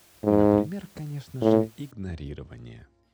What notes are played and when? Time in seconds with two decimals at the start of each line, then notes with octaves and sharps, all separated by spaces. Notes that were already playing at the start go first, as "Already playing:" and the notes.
0.24 G#2
1.41 A2